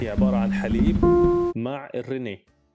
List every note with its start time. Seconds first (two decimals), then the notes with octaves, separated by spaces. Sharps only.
0.18 G3
0.71 A#3
0.79 A3
0.86 G3
0.95 F3
1.02 E3 F4
1.24 D3